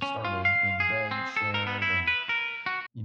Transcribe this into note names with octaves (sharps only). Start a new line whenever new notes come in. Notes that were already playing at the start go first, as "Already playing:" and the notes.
C#4
F4
F5
G#4
C4
A4
A#4
B3
E4
B4
A#4
F#4